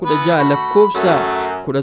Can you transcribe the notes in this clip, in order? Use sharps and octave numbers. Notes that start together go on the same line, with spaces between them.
E3 B3 B4
A3 F#4 B5
F#2 A3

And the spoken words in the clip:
kudha ja'a lakkoofsa kudha